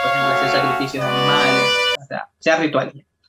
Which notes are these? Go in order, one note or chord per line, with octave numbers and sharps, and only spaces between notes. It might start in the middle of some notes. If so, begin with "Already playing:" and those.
Already playing: C#5 F5
A3 C#4 F#4
G#3 B3 F#4 B4 D5